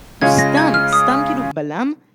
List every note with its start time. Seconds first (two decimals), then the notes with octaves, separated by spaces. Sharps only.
0.21 C#3 G#3 C#4 F4 G#6
0.39 A#6
0.57 G#6
0.74 F6
0.93 D#6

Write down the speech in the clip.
הוא סתם, סתם כאילו בלם,